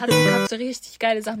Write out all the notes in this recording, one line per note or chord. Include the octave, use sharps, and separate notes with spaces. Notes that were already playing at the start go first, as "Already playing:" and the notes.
D#3 B4
G3